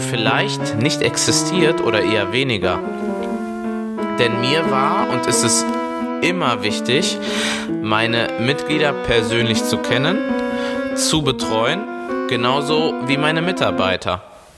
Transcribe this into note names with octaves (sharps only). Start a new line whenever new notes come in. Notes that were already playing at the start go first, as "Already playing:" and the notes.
Already playing: C3
C4
C#3
D3 C#4
C#4
D4
E4
D#3 E4
F#3
F3
F#3 F4
E4
G#3 F4
G#3
G3
A#3
A3
A3
G#3 E4
G3
G#3
B3
A#3
B3
B3
C4
B3
A3 D4
G#3
G#3
A3
E3
C#4
C4
B3
F#3
A#3
C#4
A3 D4
B3
D#4
B3
C4 D4
C4 C#4
B3
B3
C4
C4
A#3
B3 E4
F4
F4
C4 F#4
F#4
B3
F4
C4
B3 E4
F4
E4
C4
F4
E4
C4 F4
E4
C4 F4
B3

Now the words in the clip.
vielleicht nicht existiert oder eher weniger. Denn mir war und ist es immer wichtig, meine Mitglieder persönlich zu kennen, zu betreuen, genauso wie meine Mitarbeiter.